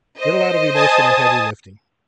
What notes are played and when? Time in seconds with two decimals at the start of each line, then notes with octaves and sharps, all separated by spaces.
0.19 C5 D#5
0.74 G#5 A5 D#6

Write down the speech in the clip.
Did a lot of emotional heavy lifting,